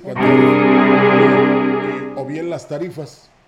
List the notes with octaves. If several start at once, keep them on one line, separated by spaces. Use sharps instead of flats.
C3 G3 D4 G#4 A#4